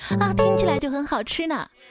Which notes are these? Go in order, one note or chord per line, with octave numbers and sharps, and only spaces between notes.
A2 G3
A4 C#5